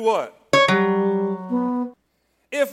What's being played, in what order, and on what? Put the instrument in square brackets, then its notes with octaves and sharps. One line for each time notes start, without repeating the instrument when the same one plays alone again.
[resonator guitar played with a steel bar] C#5
[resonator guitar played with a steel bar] F#3 [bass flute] G3
[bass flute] B3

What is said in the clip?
what? If